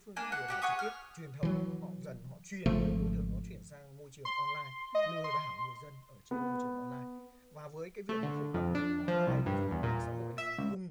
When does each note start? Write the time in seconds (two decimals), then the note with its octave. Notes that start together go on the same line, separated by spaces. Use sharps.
0.16 A#3 D4 G#5
0.32 F#5
0.48 F#4 G4 F#5
0.62 G#4 F#5 C#6 D#6
0.79 F6
1.43 E3 F#3
2.66 G#1 C#3 F3 A3
4.25 C6
4.95 D#5
5.24 C6
6.31 B3
8.09 A3
8.23 D3
8.54 F2
8.75 D4
9.08 F3
9.27 C2
9.46 G2
9.71 E2
9.83 A#2
10.38 E5
10.58 C#2